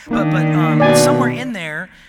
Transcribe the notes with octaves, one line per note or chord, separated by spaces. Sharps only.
D#3 A#3 D4
B2 D5 G#5